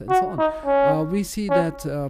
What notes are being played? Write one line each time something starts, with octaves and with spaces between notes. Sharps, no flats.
F#4
D#4
C#4
C#4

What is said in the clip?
and so on. Uh, we see that uh,